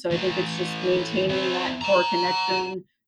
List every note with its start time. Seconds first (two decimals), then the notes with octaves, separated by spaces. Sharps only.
0.11 E3 A3
1.29 C4 E4
1.81 F#5 A#5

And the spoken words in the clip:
So I think it's just maintaining that core connection